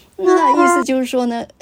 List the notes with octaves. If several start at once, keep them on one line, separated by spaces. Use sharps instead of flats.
F#4
B5
F4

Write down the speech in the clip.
那意思就是说呢，